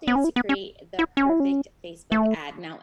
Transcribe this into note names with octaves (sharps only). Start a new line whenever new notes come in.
B3
C#4
E4
B3
C#4
E4
C#4
E4
C#4
A3